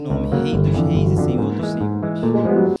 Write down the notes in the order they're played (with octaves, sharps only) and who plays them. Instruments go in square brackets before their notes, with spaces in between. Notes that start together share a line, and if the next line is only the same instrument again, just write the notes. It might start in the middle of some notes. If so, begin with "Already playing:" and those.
Already playing: [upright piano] D3
[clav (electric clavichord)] C#2
C#3 F#3 A#3
[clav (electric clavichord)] G1 [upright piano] D#3
[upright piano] E3
[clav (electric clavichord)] F2 D3 [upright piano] E3
[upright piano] F3
[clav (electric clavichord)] G1 [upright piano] F3
[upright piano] F#3
[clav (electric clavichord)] F2 D3 [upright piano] F3
[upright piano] B3
[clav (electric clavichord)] G#2 [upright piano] A#3
[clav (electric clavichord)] E3 G#3
G#2
E3 G#3
[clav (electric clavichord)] A#2 [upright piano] A3
[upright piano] G#3
[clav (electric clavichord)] F3 G#3 B3 [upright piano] G3
[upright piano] F#3